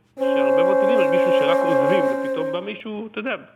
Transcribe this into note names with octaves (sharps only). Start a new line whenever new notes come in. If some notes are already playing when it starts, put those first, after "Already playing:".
C#4 C5